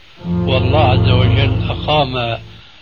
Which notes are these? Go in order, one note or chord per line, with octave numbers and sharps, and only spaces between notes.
A#1 F2 A2 D#3 F3